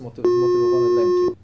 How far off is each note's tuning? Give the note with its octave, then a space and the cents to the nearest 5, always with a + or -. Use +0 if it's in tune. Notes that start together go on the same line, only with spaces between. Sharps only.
F4 +45